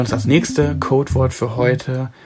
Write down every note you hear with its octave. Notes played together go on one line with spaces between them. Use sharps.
D4
G#2 C4
A#3
A#3
C4
F2 D3 C4
F2 C3
D4
D3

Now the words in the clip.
uns das nächste Codewort für heute